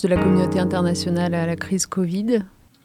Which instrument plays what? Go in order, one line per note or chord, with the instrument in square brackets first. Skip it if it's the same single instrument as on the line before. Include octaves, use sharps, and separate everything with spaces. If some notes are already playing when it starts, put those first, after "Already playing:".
[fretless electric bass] F#2 [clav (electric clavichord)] D#3 G#3 A#5